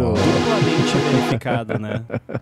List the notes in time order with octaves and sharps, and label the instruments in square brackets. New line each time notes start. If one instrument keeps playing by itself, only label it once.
[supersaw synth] D#3 B3 F4 G#4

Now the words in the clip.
Oh. Duplamente verificado, né?